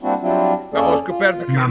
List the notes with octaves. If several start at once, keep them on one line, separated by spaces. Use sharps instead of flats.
G3 A#3 C4 D4 E4 F#4
F#3 G3 C4 D4 E4 F4
F2 A#3 C#4 G#4 A4 D5
F4